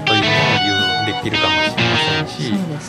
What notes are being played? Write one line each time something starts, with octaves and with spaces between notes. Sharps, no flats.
G4
A3 B3
F#5
D#4
A#2 F3
D#3